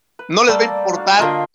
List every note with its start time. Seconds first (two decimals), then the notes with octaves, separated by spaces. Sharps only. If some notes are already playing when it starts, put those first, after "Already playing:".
0.19 B4
0.49 G3 A3 A#3 D5 G5
0.93 D4 F#4 F5
1.19 D3 A#3 F4 D#5 F5 G5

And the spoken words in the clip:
no les va a importar